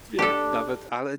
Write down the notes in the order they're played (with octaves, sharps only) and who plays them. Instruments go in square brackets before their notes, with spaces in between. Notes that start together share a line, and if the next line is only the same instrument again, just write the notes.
[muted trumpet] D4 [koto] G4 A4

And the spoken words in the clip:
dwie. Nawet, ale